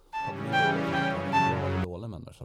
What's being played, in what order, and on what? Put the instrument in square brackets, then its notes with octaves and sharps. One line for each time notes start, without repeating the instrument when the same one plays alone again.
[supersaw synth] C#3 E3 G3 C#4 [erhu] A5
[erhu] G5
[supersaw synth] F#2 C#3 F#3 [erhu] G5
[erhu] A5